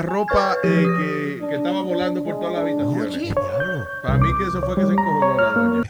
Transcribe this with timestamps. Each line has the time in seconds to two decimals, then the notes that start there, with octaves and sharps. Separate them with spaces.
0.09 G#5
0.28 B4 C#5 C#6 F6 G#6
0.64 F3 G4 D#7
0.85 D#6 A#6
1.41 D4
1.89 D4
2.26 G#3
2.56 D4
3.37 C#5
3.60 G6
4.08 C2
4.22 D6
4.63 C#5
4.77 G3
4.98 A#5
5.22 C#5
5.39 F6
5.56 A#3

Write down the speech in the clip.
ropa eh, que, que estaba volando por todas las habitaciones. Oye, diablo. Para mí que eso fue que se encojonó la doña